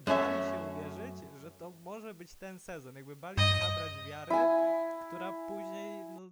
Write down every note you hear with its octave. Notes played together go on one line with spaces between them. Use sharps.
F#2 A3 C#4 E5
G2 D#5
E4 G#5